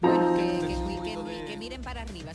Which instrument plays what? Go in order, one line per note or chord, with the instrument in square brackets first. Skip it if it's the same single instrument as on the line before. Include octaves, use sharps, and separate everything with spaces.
[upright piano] F3 C4 D#4 A#5